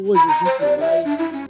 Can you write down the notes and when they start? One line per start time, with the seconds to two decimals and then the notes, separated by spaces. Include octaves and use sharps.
0.15 B5
0.28 A#5
0.45 C5
0.61 D5
0.81 E5
1.05 D4
1.18 E4
1.33 C#4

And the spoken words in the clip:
Hoje a gente vai